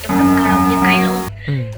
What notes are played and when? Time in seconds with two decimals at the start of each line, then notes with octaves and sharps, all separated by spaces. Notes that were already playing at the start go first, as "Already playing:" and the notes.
0.09 F#2
0.46 F#2
0.82 F#3